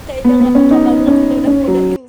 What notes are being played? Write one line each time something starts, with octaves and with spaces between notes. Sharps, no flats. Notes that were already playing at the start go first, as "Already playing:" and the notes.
B3
B3
C#4
D#4
C#4
C#4
F#3